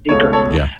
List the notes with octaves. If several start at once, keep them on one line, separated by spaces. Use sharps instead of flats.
C#2 B2 A3 C#5
A4 C#5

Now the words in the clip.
seekers. Yeah.